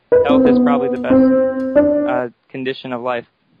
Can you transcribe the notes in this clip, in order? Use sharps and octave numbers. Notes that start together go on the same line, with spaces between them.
B4
C4
B3
C4
D4